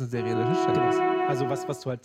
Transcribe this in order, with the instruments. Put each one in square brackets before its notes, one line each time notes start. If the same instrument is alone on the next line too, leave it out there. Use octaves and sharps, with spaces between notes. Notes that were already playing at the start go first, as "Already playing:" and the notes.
[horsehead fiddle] E4 F#4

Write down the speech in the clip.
eine serielle Schnittstelle genau. ist? Also was, was du halt